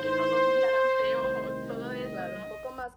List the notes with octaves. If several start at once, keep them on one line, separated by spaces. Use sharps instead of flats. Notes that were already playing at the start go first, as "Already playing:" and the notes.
Already playing: A2 E3 B3 D#4 C5
C2 C3 D#3 A3
D#5